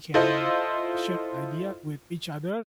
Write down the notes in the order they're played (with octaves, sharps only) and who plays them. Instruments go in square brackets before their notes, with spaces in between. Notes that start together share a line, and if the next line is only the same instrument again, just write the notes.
[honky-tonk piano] E4 F4 A4 C5 D#5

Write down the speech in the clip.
can share idea with each other.